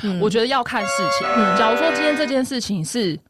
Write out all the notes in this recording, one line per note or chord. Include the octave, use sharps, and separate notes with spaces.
C#5 F5 C#6
G2 B3 E5
D#4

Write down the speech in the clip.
我觉得要看事情。嗯，假如说今天这件事情是。